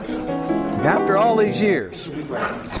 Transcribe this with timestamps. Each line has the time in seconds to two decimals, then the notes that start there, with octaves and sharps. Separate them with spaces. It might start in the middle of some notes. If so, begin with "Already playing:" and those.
0.09 B3 D#4
0.28 E3 C#4
0.48 G#3 C#4 E4 F4
0.69 G#3 F4
0.79 F#4
0.89 B3 D#4 G4
0.99 G4
1.08 E3
1.28 G3 A#3
1.47 B2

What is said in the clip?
After all these years.